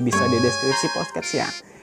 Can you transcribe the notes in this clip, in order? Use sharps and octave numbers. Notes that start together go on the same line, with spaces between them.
G2 A3 C#5 G#5
A#5 C6 G6
F4 D7